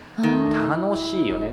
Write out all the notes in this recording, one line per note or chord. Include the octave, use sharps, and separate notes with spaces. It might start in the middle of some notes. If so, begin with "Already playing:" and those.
D#3 A3